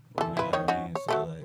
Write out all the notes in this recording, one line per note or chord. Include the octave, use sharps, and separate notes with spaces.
E3 A4
E4 B4
D#3 D#4 C#5
C#4 D#4 F#4
C#5
F#3 A3 A4